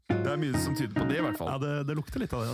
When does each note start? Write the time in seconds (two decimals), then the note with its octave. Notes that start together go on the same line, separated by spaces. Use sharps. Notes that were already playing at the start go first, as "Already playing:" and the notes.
0.10 G#2 F#3 F4
0.54 F2 C#3 F3 D#4
0.96 C#2 C#3 F#3 D#4
1.19 D#4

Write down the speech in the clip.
Det er mye som tyder på det, i hvert fall. Ja, Det, det lukter litt av det.